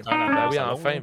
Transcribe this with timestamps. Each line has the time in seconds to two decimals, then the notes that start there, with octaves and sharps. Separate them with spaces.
0.12 D#4
0.28 C#4
0.32 D4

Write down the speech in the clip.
dans Ben oui, salon, enfin.